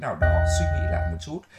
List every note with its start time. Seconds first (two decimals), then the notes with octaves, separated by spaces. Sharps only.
0.21 B1 E2 D#5 G5 F#6 A#6